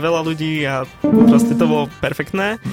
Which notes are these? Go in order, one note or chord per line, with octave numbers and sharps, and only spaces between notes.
D4
A3
A#3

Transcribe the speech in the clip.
a veľa ľudí a proste to bolo perfektné.